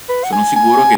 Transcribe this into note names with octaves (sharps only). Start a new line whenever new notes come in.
B4
F#5
G#5
G#5